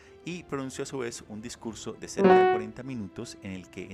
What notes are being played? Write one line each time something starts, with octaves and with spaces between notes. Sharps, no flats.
G3
F#3
F#4